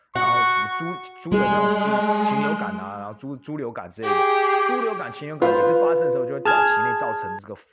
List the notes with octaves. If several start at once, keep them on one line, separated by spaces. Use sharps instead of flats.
F#4 C#6
G3 G#3 G#4
G4 G#4
F4 B4 C5
G#4 A5 F6 G#6